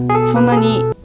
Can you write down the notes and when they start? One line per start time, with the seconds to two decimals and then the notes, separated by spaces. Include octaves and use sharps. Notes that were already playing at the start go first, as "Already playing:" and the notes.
Already playing: B2 B3
0.09 G#4
0.15 A4
0.36 B4
0.52 G#4
0.57 A4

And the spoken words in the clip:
そんなに